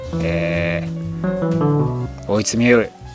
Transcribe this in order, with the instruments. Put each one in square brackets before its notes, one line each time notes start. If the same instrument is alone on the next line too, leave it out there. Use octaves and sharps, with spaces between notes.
[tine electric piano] E3
F#3
E3
D3
B2